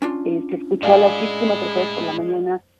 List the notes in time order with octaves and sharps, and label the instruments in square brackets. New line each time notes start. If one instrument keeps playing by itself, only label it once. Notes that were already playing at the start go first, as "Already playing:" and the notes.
[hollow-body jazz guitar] C#4 D4 F4
[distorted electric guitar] A2 E4 [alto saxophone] G#3 [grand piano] D5 F5 G#5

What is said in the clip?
eh, se escuchó a las víctimas el jueves por la mañana,